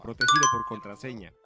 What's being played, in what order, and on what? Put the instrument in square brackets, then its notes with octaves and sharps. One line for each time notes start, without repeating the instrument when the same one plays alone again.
[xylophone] F#6
D6
G#6
C6